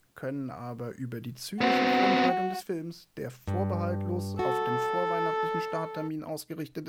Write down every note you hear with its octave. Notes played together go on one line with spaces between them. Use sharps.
B3 C4 F#4
G2
F#4 A4